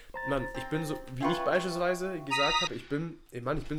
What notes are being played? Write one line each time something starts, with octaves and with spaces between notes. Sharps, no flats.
C5 A#5 A6
C4
C#4 F4 B4 E5 G5 C#6
A#5 D#6 B6